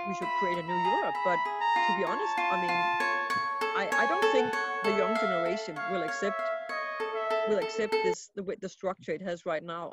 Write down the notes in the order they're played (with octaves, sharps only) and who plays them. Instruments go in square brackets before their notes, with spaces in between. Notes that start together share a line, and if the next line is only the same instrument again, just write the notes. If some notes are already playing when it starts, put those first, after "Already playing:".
Already playing: [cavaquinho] F4
[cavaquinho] E5 [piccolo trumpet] B5
[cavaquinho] E5
[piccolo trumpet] A#5
[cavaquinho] G#4
[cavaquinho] E5 [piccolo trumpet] B5
[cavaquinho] G#4
[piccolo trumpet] A#5
[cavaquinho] F4
[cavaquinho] C#5 [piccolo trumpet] A5
[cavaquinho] F4
F4
C#5
C#5
A4
[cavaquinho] C#5 [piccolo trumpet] G#5
[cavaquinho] A4
[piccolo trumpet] F#5
[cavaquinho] C#5
[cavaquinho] A4 [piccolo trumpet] E5
[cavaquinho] F5
A4
[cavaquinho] C#5 [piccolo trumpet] F5
[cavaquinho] C#5
[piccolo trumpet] E5
[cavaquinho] F5
[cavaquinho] C#5 [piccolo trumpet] D#5
[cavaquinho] A4
[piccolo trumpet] E5
[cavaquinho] A4
A4
A4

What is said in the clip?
we should create a new Europe, but to be honest, I mean, I, I don't think the young generation will accept will accept this the the structure it has right now.